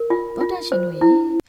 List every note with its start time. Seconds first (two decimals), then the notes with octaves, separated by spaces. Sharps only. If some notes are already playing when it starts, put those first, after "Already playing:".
Already playing: A#4
0.10 F4
0.41 F4
0.72 C5
1.01 E4